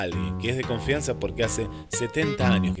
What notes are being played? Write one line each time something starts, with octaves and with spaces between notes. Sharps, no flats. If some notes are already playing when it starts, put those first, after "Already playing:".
F#2
D#2
D#2
A#4
G#3
F#2